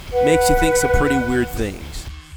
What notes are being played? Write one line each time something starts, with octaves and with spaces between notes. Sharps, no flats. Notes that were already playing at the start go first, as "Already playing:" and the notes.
B4 F#5